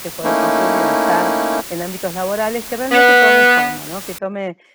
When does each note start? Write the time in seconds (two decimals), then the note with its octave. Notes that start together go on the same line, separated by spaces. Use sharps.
0.24 A3 A#3 C#4 D#4 E4
2.92 B3